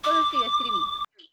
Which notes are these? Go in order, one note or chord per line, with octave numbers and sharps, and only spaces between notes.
D6